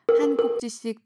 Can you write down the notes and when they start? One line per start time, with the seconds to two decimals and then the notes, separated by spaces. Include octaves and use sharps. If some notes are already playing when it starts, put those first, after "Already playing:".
0.09 A#4
0.23 A#4
0.39 A#4